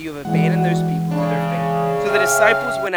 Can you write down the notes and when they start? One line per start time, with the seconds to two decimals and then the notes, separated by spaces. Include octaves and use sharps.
0.25 D2 E3 G3 G#3 F#4 F#5
1.11 C#3 D4
2.08 E5 G5 F6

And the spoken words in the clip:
you have abandoned those people to their fate. So the disciples went